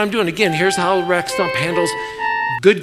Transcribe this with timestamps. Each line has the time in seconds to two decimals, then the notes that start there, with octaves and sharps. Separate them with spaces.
0.42 G5
1.30 C5 C#7
1.71 A4 B5
2.19 A5 A#5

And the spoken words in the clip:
I'm doing. Again, here's how Rex Stump handles good